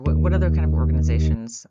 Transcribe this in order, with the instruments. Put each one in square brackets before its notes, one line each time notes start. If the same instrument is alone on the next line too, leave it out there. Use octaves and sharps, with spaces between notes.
[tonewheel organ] D#2